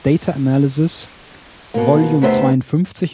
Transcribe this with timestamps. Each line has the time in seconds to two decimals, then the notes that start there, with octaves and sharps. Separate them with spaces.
1.74 B2 A#3
2.22 D2 C3 B3 B4 C5 E5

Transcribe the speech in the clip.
Data Analysis Volume 52